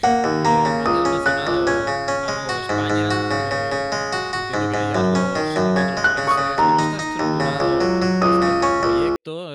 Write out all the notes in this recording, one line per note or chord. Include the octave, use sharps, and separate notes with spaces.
A#3 F#5
D#2
A#3 A#5
C#3
C#2 D#6
C#4
C#3 F#6
C#2
C#4 G#6
C#3
C#4
G#3
F#4
G#2
G#2
F#4
C#3
C#3
C#3
G#3
F#4
F#4
G#2
G#2
F#2
C#4
D#3
F#2
C#3 G#6
G#3
F#6
C#3
C#6
D#6
C#3
D#2 A#5
D#4
D#4
D#2
C#3
C#2
F#3
F#3
C#2 D#6
C#3
C#4 C#6
C#2